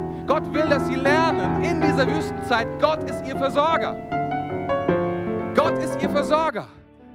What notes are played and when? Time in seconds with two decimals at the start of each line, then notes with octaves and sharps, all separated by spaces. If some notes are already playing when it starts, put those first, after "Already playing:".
Already playing: E2 C3 F#4
0.28 E3 F4
0.54 E4
0.67 E2
0.72 E4
0.79 F4
1.05 C3 F#4
1.30 F#4
1.44 E2
1.56 F#4
1.81 E3 G4
2.07 G#4
2.20 E2
2.58 D3 C5
2.84 D#5
2.97 F#2
3.10 E5
3.35 F3 F5
3.69 F5
3.73 A3 E5
4.12 D3 F5
4.31 F#5
4.50 F#2
4.69 C#5
4.88 F3 C5
5.27 A3
5.39 A4
5.58 C#5
5.65 C3 C5
5.90 C#5
6.03 C2
6.16 C5